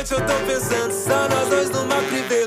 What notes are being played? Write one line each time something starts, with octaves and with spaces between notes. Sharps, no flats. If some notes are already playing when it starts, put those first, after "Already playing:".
A2 E4
G3
A2
G3
A2 E4
A2
G4
G3 F#4
A2
G3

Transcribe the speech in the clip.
noite eu tô pensando, só nós dois numa privê.